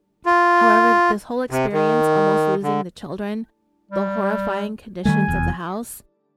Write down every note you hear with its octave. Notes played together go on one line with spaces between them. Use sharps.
F4
C3
D#3
D3
G3
D#3 G3 A3 G#5
F1 E2